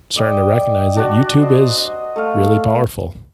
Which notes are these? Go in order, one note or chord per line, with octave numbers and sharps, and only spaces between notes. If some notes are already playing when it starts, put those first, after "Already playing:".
D5 D#5 G5 D6
D4 F#4
C5 D#5
D#5
A3 F5